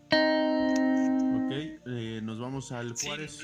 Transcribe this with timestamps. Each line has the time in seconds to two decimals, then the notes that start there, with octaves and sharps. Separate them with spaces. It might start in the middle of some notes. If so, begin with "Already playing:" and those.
0.12 C4 D#4